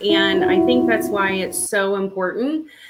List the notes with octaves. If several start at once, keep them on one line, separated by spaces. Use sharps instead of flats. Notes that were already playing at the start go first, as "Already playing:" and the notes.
E4
F4
F#4
F4
E4
E4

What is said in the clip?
And I think that's why it's so important